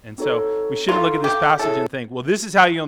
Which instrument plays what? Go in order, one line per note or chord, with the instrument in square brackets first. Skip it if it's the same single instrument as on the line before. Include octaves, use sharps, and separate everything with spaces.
[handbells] C4 D#4 F#4 A4 C#5
[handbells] D#4 F#4 A4 D5 F5 [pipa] F4
[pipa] G4
[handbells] E4 G#4 C#5 E5 A5 [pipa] A4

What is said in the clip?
And so we shouldn't look at this passage and think, well, this is how you'll